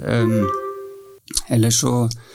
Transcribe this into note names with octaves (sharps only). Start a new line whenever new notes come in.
F4
C5
G4
G4